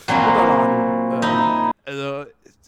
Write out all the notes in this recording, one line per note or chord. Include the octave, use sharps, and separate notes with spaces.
A#2 F#3 C4 D4 E4 F4
D#4 E4